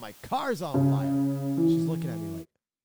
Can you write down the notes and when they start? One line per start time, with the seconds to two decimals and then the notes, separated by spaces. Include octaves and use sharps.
0.74 C#3
1.57 E3